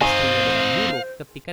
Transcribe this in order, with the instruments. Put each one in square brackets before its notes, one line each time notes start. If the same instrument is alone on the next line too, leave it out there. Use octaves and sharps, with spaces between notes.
[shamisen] D#3 G#5 [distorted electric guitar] C4 D#5 [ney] C5 [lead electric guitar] F5